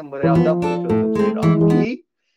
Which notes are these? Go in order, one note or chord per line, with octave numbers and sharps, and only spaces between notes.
E3
F3 B3
D4 A4
A2 A3
G#3 C4
E3 G#3
G#3
B3